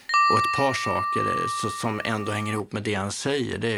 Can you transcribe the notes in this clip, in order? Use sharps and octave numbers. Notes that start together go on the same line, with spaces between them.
D6 A#6